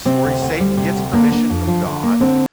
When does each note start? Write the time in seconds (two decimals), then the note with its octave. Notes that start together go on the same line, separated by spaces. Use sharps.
0.05 C3 C4
0.24 D2
0.42 D2
0.60 G3
0.77 C3
0.95 D2
1.13 D3 A#3 D4
1.32 A#3
1.50 F2
1.67 F3
1.86 D3
2.03 A#3
2.20 D3 C4